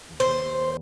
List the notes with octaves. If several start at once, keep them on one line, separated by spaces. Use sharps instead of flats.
C5